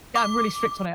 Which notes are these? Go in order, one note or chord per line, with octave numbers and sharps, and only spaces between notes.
D6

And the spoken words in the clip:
Yeah, I'm really strict on it.